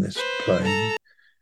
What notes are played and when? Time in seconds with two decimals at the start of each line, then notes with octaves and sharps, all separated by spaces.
0.15 B4 C5
0.62 A4 A#5